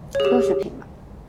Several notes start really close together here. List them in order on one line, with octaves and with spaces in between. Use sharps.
C#5 G#4 G4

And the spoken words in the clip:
六十平吧。